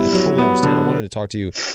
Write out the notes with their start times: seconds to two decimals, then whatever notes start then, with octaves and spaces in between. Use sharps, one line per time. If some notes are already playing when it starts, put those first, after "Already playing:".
Already playing: G3 B3 E4
0.13 F#3
0.38 B3
0.63 D3